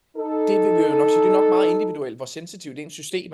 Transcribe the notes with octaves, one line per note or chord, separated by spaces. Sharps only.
D#4 A4